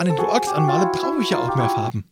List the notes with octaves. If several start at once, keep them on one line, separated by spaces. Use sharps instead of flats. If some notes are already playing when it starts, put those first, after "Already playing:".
Already playing: C5
A4
F#4 G#4
G4
F#4
F4
E4 F#4
E4
D#4 F4
G4
E4 F#4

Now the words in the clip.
Anne Orks anmale, brauche ich ja auch mehr Farben.